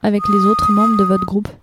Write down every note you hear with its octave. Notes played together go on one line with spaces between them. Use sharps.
D#6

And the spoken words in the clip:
avec les autres membres de votre groupe?